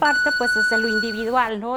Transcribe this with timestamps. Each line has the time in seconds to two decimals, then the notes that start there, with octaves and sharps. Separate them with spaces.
0.05 F#6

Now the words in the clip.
parte pues desde lo individual, ¿no?